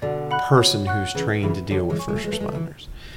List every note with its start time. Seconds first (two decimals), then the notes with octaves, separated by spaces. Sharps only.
0.02 B2 D3 D5
0.31 F#5 B5 F#6
0.58 C#5
0.87 F#5 C#6 F#6
1.15 C#3 E3 B4
1.43 C#3 E3 E5 B5
1.71 D3 F#3 C#5
1.90 E3 G#3
1.99 G#5 C#6
2.08 G#3
2.16 A3
2.24 G#3
2.28 A3 B4
2.40 G#3
2.48 A3
2.55 E3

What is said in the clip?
person who's trained to deal with first responders.